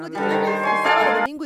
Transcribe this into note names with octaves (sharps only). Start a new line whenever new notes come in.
D3 G3
D#3
C5
C#5 G#5 C6
A4 D5 F5 G#5
G#3 A#3 D4 F4